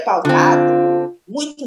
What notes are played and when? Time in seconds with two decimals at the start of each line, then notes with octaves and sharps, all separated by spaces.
0.25 D3 C4 F4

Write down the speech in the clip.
pautado muito